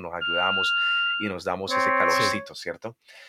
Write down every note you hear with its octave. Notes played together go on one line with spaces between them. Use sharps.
F6
C4 C#5